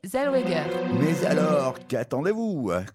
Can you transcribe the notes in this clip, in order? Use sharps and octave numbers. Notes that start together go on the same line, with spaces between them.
F3 F#3 B3 C5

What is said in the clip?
Zellweger. Mais alors, qu'attendez-vous?